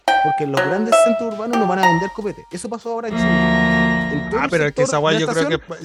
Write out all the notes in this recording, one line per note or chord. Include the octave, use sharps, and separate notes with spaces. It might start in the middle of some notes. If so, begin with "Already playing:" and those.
G5
F#3
E5
G4
A#5
D2 F3 F#3 A#3 E5 A#6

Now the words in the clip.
porque en los grandes centros urbanos no van a vender copete. Eso pasó ahora en todo Ah, pero es que esa de yo creo que.